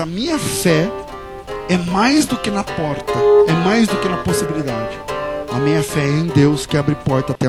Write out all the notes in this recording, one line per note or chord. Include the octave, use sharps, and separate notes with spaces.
G3 D4 G4
C3 G3 D4
F3 C4 G4
D#3 G#3 C4
B2 B3 D#4
F3 C4 G4
D3 G3 B3
G#3 D4 F4 G#4
D#3 B3 F4 G#4
B2 G#3 D4 F4
D3 F3 G#3
B2 G3 D4
D3 G3 C4
G#3 B3 D#4 G#4
F3 G#3 D4
C3 G3 B3 D#4
F3 B3 D4
D3 G3 C4